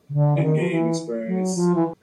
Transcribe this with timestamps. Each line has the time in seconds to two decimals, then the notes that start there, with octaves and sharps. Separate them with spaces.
0.09 C#3
0.13 D3
0.37 E3
0.42 D#3
0.58 F3
0.70 E3
1.26 F#3
1.55 F3
1.75 E3